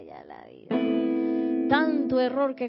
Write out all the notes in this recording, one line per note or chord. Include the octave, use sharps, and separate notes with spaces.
A3 B3 C4 E4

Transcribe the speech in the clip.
ya la vida. Tanto error que